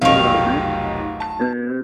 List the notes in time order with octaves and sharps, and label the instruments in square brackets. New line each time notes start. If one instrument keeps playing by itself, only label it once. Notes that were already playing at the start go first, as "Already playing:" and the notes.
[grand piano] F1 B1 D#4 [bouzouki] D#3 F5
[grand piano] A5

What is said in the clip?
mniej ważny. Y,